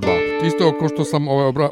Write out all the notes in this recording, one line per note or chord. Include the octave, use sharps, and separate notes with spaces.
D4 A4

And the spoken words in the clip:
dva put. Isto kao što sam ovaj,